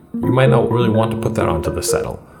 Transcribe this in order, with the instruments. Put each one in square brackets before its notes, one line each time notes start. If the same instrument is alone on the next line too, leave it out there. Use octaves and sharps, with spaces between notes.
[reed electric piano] A#3
[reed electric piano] C3 C4 [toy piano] F4
[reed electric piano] A3 [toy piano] A#4
[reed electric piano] A#2 A#3
[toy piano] F4
[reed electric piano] F#3
A2 A3
[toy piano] C#5
F4
F4
C#5
A#4